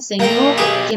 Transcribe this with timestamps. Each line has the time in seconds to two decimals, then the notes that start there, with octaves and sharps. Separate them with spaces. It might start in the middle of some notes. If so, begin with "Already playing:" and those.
0.19 B1 A#3 G5 A#5 C6
0.58 G4 G#4 B4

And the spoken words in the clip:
Señor que